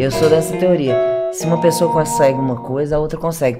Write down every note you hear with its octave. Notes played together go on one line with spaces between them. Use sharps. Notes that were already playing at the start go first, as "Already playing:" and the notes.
F#2 A#3 E4
F3
F#4 C#5 E5
A#1 A#3 D#5